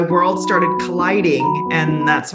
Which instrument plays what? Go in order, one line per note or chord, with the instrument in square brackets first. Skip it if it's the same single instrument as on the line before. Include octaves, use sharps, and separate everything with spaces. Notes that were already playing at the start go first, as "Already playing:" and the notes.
[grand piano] D#4 [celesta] B5
[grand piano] F#3
[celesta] B5
[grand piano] F#3 [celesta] C#6
[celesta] B5
[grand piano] B3
D#4
F#3
[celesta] A#5
[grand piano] F#3 [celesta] B5
[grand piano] B3
D#4
[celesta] B5